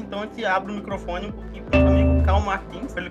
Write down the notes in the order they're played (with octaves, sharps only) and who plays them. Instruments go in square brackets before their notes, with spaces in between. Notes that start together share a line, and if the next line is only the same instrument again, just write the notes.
[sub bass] D#2 [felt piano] C3 D5 E7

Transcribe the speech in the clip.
Então a gente abre o microfone um pouquinho pro nosso amigo Cal Martins, pra ele